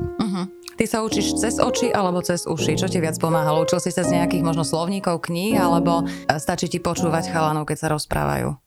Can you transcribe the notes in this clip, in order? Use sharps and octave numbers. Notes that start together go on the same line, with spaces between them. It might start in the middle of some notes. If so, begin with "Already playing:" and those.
Already playing: F4
D#2 D#3 A#3 C#4
C5
A#4
G#4
C2 A#2 F3 G#3
C5
C5
C#2 C3 F#3 C#4 D#5
C#2 C#3 F3 A#3 C#5
F#2 C#3 F#3 C4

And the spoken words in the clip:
Uh-huh. Ty sa učíš cez oči alebo cez uši? Čo ti viac pomáhalo? Učil si sa z nejakých možno slovníkov, kníh alebo stačí ti počúvať chalanov, keď sa rozprávajú?